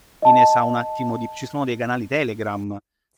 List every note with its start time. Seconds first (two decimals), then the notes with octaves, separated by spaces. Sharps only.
0.22 D#5 A5